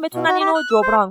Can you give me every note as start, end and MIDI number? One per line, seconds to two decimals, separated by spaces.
0.14 0.25 47
0.28 0.38 66
0.40 0.50 67
0.55 0.69 90
0.70 0.79 88
0.82 0.95 72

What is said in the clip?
بتونن اینو جبران